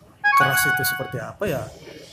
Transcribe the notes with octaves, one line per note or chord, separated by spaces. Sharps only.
G#5
C#6
F#5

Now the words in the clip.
keras itu seperti apa ya.